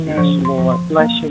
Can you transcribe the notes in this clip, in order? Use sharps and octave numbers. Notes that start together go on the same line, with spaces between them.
F3
C6
F3
C6
A#3 A#5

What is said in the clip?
Yes. name, Lord. Bless your